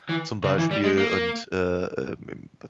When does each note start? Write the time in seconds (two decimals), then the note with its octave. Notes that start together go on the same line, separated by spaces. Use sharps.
0.09 E3
0.44 C#3
0.58 E3
0.71 G3
0.84 G#3
0.97 A#3